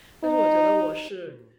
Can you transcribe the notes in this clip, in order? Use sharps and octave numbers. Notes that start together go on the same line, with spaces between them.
D#4